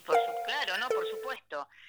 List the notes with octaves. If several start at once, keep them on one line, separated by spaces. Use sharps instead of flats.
A#4 F5
A6
A4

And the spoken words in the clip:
por su, claro, no, por supuesto.